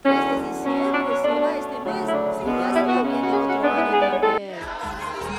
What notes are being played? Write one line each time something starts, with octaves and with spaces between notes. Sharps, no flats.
E2 D3 F#3 C#4
B2 F#3 C#4
D4
C#4
B2 A3 C#4 D4
D2 C#3 F#3 A3
E4
D4
B2 G#3 B3
E4
F#4
C#3 G#3 C#4
F#4
G#4
F#4
G#2 G#3 B3 D4
E4
G#4
D5
C#5
A2 G#3 A4